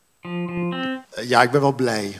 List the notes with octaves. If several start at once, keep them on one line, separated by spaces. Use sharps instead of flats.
F3
F3
C4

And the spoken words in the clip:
Eh, Ja, ik ben wel blij.